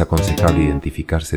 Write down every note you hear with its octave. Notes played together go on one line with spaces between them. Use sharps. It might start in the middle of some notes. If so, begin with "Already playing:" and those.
G2
D3
G#2
C#3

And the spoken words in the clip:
aconsejable identificarse